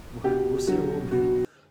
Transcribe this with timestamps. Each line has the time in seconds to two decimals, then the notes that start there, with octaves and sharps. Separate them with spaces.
0.24 B2 G4
0.67 F#3 F#4
1.11 B2 F#4